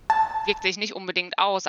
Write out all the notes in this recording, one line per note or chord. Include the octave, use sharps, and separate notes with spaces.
A5